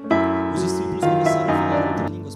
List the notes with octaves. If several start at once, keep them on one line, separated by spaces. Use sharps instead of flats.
F#2 E4 E5
F#3
D#3 F4 F5
E4 E5
F#2 D#4 D#5
D4 D5